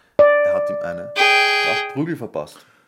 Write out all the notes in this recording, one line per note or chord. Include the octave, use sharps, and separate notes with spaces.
D5
G#4 G5